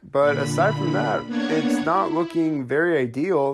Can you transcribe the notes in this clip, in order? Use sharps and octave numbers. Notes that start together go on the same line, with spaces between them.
A#2 D3 B5
A#3 B3 D4 C#5 F#5 G#6
E4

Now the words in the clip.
But aside from that, it's not looking very ideal.